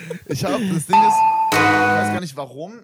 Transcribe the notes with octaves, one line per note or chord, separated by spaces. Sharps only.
A5
G#2 F#4 B4